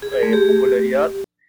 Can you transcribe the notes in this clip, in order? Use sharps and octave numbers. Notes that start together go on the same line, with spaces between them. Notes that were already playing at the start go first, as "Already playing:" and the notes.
G#4
G#4
A3
G4